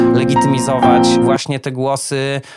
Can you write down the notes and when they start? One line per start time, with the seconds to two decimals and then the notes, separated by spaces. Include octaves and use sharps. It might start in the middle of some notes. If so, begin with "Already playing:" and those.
Already playing: A#2 F3 C4
0.36 A#5
0.82 A#2 F3 C4 G5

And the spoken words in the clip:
legitymizować właśnie te głosy,